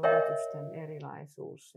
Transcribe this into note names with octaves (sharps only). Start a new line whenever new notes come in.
A#4 C#5 D#5 E5 G5